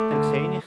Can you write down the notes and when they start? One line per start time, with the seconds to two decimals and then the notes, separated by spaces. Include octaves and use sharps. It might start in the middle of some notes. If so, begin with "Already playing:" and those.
Already playing: A3 D6
0.12 D3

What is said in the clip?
dann sehe ich